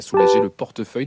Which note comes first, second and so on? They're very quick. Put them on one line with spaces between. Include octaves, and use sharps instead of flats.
G4 A5 B4